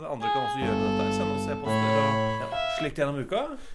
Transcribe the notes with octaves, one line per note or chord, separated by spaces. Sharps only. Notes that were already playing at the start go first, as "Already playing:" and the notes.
G#4
G1 A4
A2 C#5 B5
E5 F5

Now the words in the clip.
Andre kan også gjøre dette. her Sende oss e-poster og Ja. slikt gjennom uka.